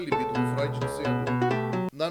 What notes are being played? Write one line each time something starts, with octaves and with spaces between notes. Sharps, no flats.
C#2 A4
B2
C#2
C#2
B2
B2
F#4
A3 G4
F#3